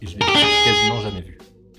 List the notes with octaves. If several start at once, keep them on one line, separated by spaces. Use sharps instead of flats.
A#4
G4
D4
G#4